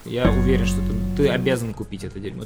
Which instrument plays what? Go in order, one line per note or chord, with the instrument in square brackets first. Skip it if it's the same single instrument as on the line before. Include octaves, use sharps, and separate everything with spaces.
[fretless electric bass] F#1 [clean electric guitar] F#3 F4 C#5